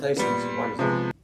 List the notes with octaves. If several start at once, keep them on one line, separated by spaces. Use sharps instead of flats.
A#2 G3 B3
C3 F3 G#3 B3